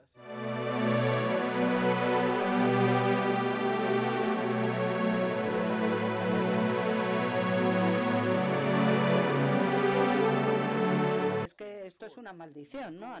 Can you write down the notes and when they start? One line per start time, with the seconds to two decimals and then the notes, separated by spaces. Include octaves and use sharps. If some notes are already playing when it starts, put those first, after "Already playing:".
0.14 B2 A3 D5
0.64 C#5
1.14 B2 F#3 B3 B4
1.64 A4
2.14 B2 G3 B3 G4
3.14 B2 A3
3.64 F#4
4.14 B2 F#3 A3 C#5
4.64 C#5
5.14 A2 F#3 A3 B4
6.15 B2 F#3 A3
6.64 C#5
7.14 A2 F#3 B3
8.14 C#3 F#3 A3 D5
8.64 B4
9.14 C#3 G3 B3 G4
9.64 A4
10.14 D3 F#3 A3
11.14 A2 B4